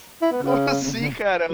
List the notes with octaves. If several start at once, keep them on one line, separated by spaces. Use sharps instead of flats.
E4
B3
C#3